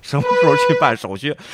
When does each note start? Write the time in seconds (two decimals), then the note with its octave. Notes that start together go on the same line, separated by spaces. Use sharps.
0.24 B4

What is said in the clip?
什么时候去办手续？